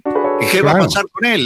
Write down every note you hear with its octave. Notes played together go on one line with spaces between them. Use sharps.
D4 F#4
G#4 B4
A4 C#5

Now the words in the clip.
¿Y qué va a pasar con él?